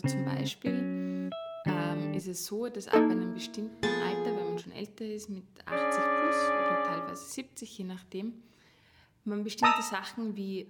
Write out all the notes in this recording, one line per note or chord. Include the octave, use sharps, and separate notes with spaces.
C#3 C4
F#3 C#4
E5
D#3 G3 D4 A4 D5
A#3 D#4 E4 A4
F3 B3 G#4 A4 A6
C#4 D4 G#4 D5
A5 A#5 D#6 E6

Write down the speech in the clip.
zum Beispiel ähm, ist es so, dass ab einem bestimmten Alter, wenn man schon älter ist, mit 80 plus oder teilweise 70, je nachdem, man bestimmte Sachen wie